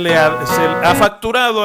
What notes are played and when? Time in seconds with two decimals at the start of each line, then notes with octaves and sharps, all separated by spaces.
0.09 B2 F#4
0.49 F#3 B3
0.88 B2 C#4